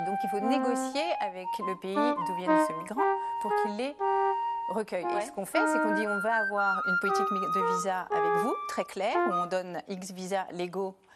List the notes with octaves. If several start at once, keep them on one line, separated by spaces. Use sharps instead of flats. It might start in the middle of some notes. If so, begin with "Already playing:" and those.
Already playing: G5
C4
G#5
A#5
C6
D4 D6
C6
A#5
D#4 C6
G4 A#5
G#4
G4 A#5
F4 G#5
D#4 F6
F6
G6
F6
G6
F6
D#6
F6
F6
G4 D#6
A#4
G#4 D6
F4
D#6